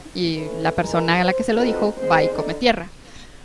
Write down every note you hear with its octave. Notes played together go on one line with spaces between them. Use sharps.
C#4 E4 A4 B4
E3 G#3 D#4 E4 A#4
C5
C4 D#4 F4 F#4 A4 B4
G#3 B3 C4 C5
D3 D#4 D5